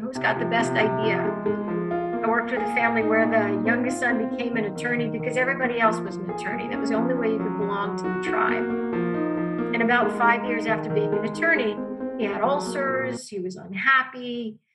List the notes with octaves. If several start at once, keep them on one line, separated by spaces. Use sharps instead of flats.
C3
F3
C3
C3
F3
G#3
G#3
F3
F4
A#3
A#3
G#4
A#2
D#4
A#2
D#4
C4
F4
C4
C4
D#3
D#3
D#3
D#3
F3
A#3
F3
F3
G#4
A#3
C#4
F3
C#4
F#3
F#3
F#3
F#4
F#4
A#3
A#3
F3
D#4
F3
A#3
A#4
G#3
G#3
D#4
D#3
D#3
G#3
D#4
G#3
C4
C4
G#3
F#3
A#3
A#2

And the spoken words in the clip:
Who's got the best idea? I worked with a family where the youngest son became an attorney because everybody else was an attorney. That was the only way you could belong to the tribe. And about five years after being an attorney, he had ulcers, he was unhappy,